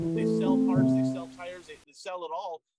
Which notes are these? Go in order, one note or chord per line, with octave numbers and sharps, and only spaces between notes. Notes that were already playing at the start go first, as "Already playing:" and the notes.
Already playing: E3
A3
C4
C3